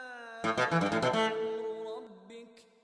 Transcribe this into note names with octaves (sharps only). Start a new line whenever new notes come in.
A2
B2
E3
G2
A2
B2
A3